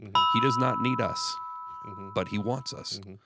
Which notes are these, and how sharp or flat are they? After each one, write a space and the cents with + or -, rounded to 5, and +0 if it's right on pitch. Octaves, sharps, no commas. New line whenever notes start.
B5 +0 E6 -15